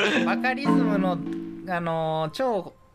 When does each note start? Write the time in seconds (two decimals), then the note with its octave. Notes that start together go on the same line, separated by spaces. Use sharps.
0.15 A#3 E4 C5
0.65 F3 A3 C#4 D#4 A4 C6
1.26 E4